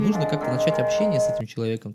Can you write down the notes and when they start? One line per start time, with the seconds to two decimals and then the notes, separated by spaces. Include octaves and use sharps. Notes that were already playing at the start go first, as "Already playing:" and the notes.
Already playing: C4 D4
0.12 D3 F3 G#3
0.41 D#3 G#3 C4
0.70 D#3 G#3
0.98 D#3 G#3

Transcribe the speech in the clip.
нужно как-то начать общение с этим человеком.